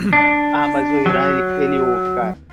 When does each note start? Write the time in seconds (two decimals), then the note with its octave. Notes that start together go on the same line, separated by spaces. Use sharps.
0.13 D4
1.06 F#3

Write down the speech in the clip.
Ah, mas o Irã, ele, ele ouve, cara.